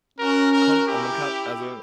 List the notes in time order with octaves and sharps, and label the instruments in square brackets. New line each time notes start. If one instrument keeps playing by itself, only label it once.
[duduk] C#4 [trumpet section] F#4 A#4
[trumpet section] F#4 A#4
E4 G4